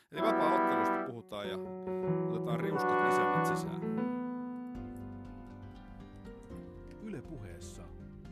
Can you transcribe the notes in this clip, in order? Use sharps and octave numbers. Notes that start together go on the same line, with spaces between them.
F#3 G3 B3 E4
F#3
F#3
F#3
F#3
E3
E3
G3
F#3 D4 F#4 B4
F#3
E3
F#3
F#3
A3
B3